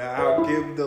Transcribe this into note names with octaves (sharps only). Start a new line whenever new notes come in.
B4
E5
E4